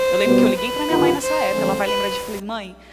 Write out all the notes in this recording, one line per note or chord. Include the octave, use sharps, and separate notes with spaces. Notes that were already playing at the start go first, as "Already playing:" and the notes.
Already playing: C5
B2 G3 B3
B4
G1 G2 D#3 B3 F4
C5
F2 D3 F3 G#3
B4